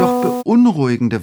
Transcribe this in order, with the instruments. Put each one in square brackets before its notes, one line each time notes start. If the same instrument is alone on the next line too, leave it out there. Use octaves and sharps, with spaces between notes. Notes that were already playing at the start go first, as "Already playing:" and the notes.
Already playing: [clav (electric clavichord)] B3